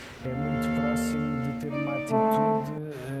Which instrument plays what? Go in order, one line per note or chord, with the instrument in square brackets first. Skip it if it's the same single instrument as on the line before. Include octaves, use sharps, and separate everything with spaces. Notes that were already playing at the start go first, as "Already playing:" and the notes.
[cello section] D#2 A4 F5
D#4 D5
[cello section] G#3 C4 [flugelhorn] A3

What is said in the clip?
é muito próximo de ter uma atitude